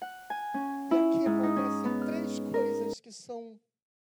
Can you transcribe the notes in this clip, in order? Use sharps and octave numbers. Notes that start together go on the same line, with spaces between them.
F#5
G#5
C#4
E4
G#2
D#4
C#4
B3
F6
A#4